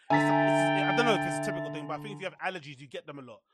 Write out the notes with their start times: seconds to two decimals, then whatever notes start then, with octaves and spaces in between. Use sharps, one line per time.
0.10 D3 E5 G5 G#5 A#5 A6 B6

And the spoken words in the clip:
It's it's I don't know if it's a typical thing, but I think if you have allergies, you get them a lot.